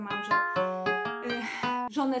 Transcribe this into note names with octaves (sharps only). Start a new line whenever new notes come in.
G#4
F4
F#3
G#4
A#3
G5
B3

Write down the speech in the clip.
mam, że żonę